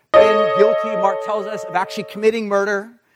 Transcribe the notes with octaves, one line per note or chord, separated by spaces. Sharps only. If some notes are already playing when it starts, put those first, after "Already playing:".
A4 C#5 D#5